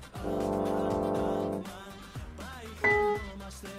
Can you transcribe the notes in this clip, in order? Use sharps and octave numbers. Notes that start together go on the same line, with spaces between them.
G2 F3 A3
G#4 B6